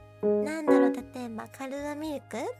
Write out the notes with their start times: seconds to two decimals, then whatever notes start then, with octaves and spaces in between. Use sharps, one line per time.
0.23 G#3
0.67 C#4 F#4 B4